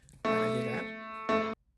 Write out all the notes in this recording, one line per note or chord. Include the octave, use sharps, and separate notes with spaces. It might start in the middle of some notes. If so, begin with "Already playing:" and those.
A3
A3